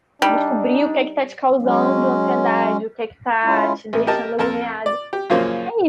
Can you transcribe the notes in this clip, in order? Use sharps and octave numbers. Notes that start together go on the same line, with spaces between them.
G3 D4 D#4
F#3 G#3 C#4
G#3 C#4 E4 F4
A1
G4 A#4 D#5 A5
F2 A4 A#4 A5
D5
G4
F#2 A#2 C#3 F3 A#3 C#4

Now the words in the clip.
descobrir o que é que está te causando ansiedade, o que é que está te deixando agoniado. É